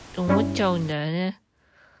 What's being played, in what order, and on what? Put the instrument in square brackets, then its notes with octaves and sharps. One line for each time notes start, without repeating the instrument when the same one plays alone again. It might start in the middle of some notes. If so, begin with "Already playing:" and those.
[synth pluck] G2 G3 C#4 E4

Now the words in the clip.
思っちゃうんだよね。